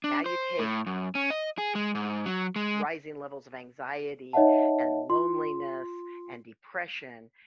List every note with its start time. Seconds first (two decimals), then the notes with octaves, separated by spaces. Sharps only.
0.04 D4
0.26 C5
0.59 A2
0.86 F#2
1.15 C#4
1.30 D#5
1.58 G#4
1.75 G#3
1.95 G#2
2.26 F#3
2.56 G#3
4.33 D#4 C#5 D#5 E5 F#5 A5
5.09 F4 C6